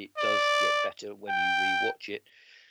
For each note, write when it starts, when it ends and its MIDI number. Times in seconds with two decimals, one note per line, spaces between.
0.18 0.87 74
1.29 1.89 79